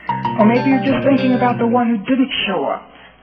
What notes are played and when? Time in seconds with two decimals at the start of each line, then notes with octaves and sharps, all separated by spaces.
0.09 C2 A#5
0.25 A#2 A#5
0.40 C2 A#5
0.56 G3 A5
0.71 C2 G5
0.87 A#2
0.92 D#5
1.03 C2 D5
1.13 C5
1.18 G3
1.34 C2
1.49 A#2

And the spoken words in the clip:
Or maybe you're just thinking about the one who didn't show up